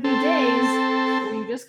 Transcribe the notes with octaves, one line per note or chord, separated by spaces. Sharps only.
C4 A4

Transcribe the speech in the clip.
be days where you just